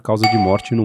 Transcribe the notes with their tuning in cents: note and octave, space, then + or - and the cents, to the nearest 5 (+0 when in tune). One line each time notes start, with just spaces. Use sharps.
F#5 +10